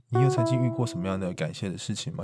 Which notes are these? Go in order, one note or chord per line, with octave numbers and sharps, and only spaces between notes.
F#4
E4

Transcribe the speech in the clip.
你有曾经遇过什么样的感谢的事情吗？